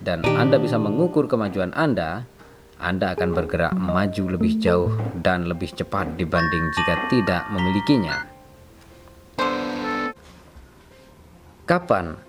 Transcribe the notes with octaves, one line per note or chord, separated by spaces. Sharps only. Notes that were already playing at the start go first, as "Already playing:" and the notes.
A#2 D#3 D4 D#4 G4
G#4
F#3
D#5
A3
A4
A2
C#6 G6 A6 A#6
A5 D6 A#6 D#7 F#7
F6
A#5 B6 G7
F6 F#6 C7
D3 B3 D4 C5
A4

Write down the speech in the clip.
dan Anda bisa mengukur kemajuan Anda, Anda akan bergerak maju lebih jauh dan lebih cepat dibanding jika tidak memilikinya. Kapan